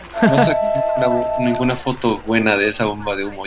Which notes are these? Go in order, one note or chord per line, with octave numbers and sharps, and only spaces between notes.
D#5 E5 A5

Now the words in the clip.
No saqué ninguna, ninguna foto buena de esa bomba de humo.